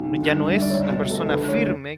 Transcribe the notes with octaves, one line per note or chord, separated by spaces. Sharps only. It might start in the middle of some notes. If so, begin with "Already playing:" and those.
Already playing: B1
D3
G1
G1 E5
D5
C#2 C#5
B2
C#2 A4
D3 B4
A1 C#5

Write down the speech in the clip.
Ya no es la persona firme